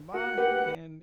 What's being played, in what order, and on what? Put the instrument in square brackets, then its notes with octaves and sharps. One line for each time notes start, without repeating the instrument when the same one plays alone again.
[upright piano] F#4 A#4 [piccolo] F#5
[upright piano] G4 B4